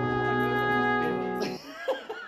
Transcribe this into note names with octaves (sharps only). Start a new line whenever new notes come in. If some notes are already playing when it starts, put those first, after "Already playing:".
Already playing: B1 B2 G#4
B3
B3
F#3